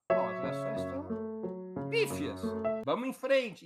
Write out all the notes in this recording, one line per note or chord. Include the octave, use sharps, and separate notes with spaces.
F#3 C#5 E5
C#3
F#2
A3
F#3
C#3
F#2
A3
E5